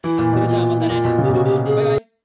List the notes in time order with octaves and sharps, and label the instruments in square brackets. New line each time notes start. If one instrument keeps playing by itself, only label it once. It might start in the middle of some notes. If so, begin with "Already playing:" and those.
[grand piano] E3 [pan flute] E4
[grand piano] A#2
B2
[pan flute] F4
E4
[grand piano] A#2 [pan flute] F4
[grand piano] B2
C#3
[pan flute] G4
[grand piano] B2
[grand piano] C3 [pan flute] F#4
[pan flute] G4
G#4